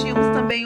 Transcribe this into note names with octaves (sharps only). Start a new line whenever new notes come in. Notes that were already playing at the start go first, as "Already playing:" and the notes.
Already playing: D2 D3 A3 C4
A3